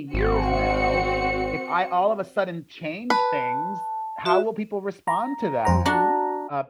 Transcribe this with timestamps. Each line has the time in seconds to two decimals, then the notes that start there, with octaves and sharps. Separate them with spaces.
0.14 G#1 C4 F#4 C#7
3.10 B4 A5
4.25 F#4 E5
5.08 A#5
5.65 F2 C5 A#5
5.86 D4 F#4 A#5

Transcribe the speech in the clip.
years now. If I all of a sudden change things, how will people respond to that? Mhm. Uh,